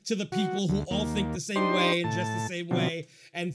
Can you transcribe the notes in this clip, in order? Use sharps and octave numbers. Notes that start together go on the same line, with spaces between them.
F#4
D2
D#2 A#3
D4 D#4 G4 C5 C6
A2 A5
B2 D3 F3 F#3 C4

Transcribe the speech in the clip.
to the people who all think the same way and dress the same way and